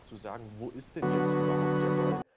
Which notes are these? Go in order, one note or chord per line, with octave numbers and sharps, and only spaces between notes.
D3 F#3 B3 F#4